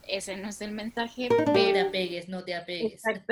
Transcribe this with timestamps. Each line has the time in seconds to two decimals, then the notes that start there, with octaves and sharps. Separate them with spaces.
1.30 A#4
1.38 D#4
1.46 D4
1.54 G4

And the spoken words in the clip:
Ese no es el mensaje. No te apegues, no te apegues.